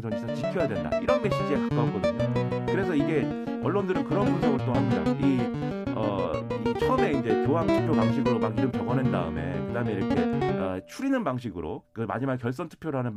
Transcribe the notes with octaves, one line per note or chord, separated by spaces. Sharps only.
A#3 D5
D3 D5
F#3 E5
D3 E5
A#3 D5
A#3 E5
A#3 D5
C#3
C#5
G3
A#3
D3
F#3
A#3 D5
B2 D5
F#3 B4
B2 B4
A#3 A#4
A#3 F#4
D3 E4
A#3
D4
A#3
A#3 C#4
B2
F#3
A#3 C#4
C#3 D4
B3
F#3 C#4
A#3 B3
A#2 A#3
G3 C#4
A#3 B3
C#3 B3
F#3 C#4
A#3 B3
D3
B3
G3
B2 C#4
A#3 D4
A#3 B4
A#2 C#5
A#3 B4
A#3 A#4
G4
D3 A#4
A#3 G4
A#3 E4
A#3 F#4
A#2
G3
E4
A#2 F#4
A#3
C#5
A#3
A#3 B4
A#2 A#4
G3 C#4
A#3 B3
C#3 B3
F#3 A#3
A#3
C#3
G3
A#2
A#3
A#3
C#4
A#3 B3
C#3
F#4
G3